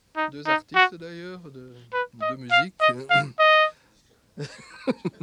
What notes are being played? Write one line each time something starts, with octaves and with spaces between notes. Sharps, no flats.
D#4
D#4
F#4
B4
D#5
F5
D#5
F5
D#5